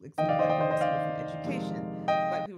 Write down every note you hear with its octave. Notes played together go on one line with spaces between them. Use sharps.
F1 D#2 D#3 D#5 G5
D5 F5
C5 D#5
D#5 G5
C5 D#5
C5 D#5
D5 F5
F2 C3 D#3 G#3
D#5 G5